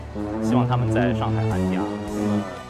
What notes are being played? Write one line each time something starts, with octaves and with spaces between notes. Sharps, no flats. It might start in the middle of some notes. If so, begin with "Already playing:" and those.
G#2
A2
B2
B2
A2
B2
A2
A2
F#2
G#2